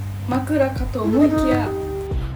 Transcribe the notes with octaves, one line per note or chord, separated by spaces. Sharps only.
E4
A4
D#5
D#4